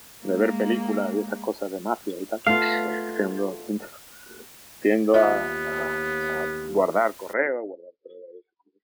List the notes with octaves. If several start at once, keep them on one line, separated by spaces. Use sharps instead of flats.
G#3 A#3
A3 B3 F4 F5
D#2 B3 F4 B4 D#5 E5